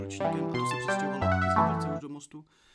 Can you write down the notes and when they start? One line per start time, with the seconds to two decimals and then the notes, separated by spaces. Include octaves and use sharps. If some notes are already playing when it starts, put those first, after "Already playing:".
Already playing: G2
0.20 E3 G3
0.54 B2 C6
0.71 A5
0.88 G3 G5
1.21 F#2 E5
1.32 F#5
1.42 E5
1.56 E3 A3